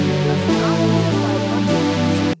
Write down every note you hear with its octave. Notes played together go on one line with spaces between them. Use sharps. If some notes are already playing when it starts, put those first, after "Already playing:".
Already playing: G2 D3 F#3
A2 E3 A3 E4
A2 G3 D4
G2 E3 B3 D4